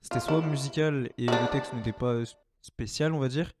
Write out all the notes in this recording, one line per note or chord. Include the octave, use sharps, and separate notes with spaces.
F4
E4
E4
D4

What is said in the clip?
C'était soit musical et le texte n'était pas spécial, on va dire.